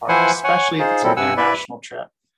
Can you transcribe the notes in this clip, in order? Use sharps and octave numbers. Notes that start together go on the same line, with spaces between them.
E3 F3 E4 C5 F#5 G#5
C#5 F#5 G#5
D#4 F4 G#4 C5
A#2 F#3 G3 C4 E4 A4
G2 C3 F#5 G#5 E6
E4 B4 D5 E5